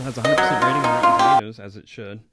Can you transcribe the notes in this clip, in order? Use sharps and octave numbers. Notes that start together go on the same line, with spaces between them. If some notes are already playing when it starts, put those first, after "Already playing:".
D#5
F#3
F4
D#4
F4
G4